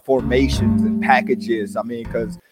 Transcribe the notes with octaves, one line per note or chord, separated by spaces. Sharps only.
C#2
G2 A3
F3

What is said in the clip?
formations and packages. I mean, because